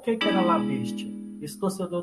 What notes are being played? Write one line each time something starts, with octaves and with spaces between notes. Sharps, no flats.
G#3 B3 D4 E4 G#4 D5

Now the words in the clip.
que, que era La Bestia, esse torcedor